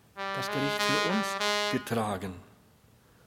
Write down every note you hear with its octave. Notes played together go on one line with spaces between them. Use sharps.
G3
G#3
G#3
G3
G#3